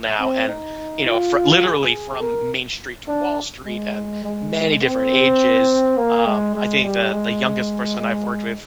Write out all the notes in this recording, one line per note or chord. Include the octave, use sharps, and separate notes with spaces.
C4
D#4
F4
G#4
A#4
D4
G#3
G#3
C4
A#3
G#3
G#3
G3
G#3
G#3